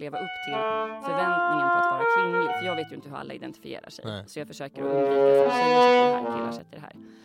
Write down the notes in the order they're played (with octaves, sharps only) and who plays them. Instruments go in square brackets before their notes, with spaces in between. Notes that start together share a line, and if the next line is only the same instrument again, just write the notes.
[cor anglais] F#5
A3
C#4
F4
F4
A#4
A#4
F#5
[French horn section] C#3
B3
A#2